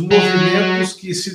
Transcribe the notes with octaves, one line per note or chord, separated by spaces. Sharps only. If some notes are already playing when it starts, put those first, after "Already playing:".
F#3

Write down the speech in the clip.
movimentos que se